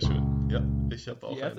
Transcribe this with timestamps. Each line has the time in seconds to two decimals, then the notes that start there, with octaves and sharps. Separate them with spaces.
0.02 C#2 A#2 C#3